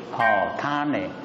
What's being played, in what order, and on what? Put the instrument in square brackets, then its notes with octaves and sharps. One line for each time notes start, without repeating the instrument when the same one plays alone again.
[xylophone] F5 C6 G6 A#6 C#7 D7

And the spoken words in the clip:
哦，它呢